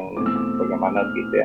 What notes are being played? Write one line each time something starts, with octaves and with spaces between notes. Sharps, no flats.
E2 B2 A3 C4 D6
E6
D6
F6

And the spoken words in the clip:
yang bagaimana gitu